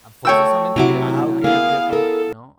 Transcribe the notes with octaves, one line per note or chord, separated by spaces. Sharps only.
A3 F#4 C#5 G5 E6
C3 F#3 E4 F#4 D6
A#3 B3 E4 G#4 F5
A4 A#4